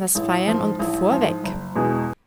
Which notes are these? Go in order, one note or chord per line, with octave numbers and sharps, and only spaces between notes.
A1
G#2 F3
A1
G#2 F3
F#1
E2 B2 G#3